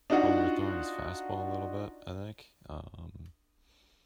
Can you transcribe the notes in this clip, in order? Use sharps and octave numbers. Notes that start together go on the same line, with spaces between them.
D4 D#4 F4 F#4 F#5